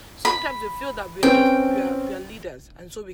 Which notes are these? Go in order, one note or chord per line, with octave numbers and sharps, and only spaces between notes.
B5
C4 C#4 B4 G5